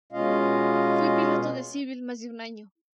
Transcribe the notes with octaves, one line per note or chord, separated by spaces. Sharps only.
B2 G#3 C#4 F4 D#5 F5